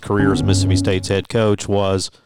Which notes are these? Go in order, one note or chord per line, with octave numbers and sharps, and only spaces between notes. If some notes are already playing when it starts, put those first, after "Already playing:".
D3 C#4
B3
G2 C#4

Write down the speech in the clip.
career as Mississippi State's head coach was